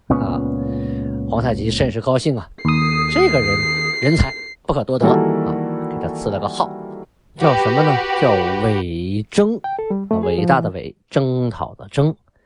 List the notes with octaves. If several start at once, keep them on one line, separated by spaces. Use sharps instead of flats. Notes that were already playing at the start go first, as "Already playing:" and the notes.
C#2 A#2 B3 C#4
D#2 D#6 C7
D#3 E3 G3 A#3 F#4 A4
F#4 G4 B4
G5
A4
G3
A3
G#4
F3
E3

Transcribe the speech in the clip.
啊！皇太极甚是高兴啊，这个人人才不可多得啊，给他赐了个号。叫什么呢？叫伪征啊，伟大的伟，征讨的征，